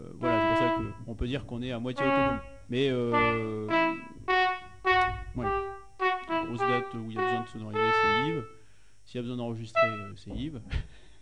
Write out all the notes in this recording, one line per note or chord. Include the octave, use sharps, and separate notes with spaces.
E4
C#4
D4
E4
F#4
F#4
G4
F#4
E4
G4
F#4
A4
E5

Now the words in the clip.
voilà, c'est pour ça que on peut dire qu'on est à moitié autonome. Mais euh, ouais, grosse date où il y a besoin de sonoriser, c'est Yves. S'il y a besoin d'enregistrer, c'est Yves.